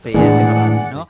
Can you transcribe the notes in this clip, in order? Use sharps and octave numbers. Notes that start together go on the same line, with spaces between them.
A2 D#3 E3 G#3 D4 G#4 D5 F#5